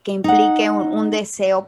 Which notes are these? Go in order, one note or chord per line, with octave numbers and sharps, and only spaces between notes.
D#4 F#5